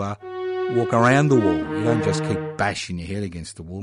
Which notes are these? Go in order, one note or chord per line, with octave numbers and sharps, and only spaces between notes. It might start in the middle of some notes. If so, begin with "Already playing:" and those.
F#4
D#4
D#3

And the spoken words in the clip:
uh, walk around the wall. You don't just keep bashing your head against the wall.